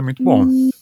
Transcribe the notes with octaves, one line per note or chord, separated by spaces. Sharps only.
C4